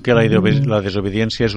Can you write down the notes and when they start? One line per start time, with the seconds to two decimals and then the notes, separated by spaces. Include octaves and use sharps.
0.14 C#3
0.32 F#3
0.50 C#3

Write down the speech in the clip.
que la, la desobediència és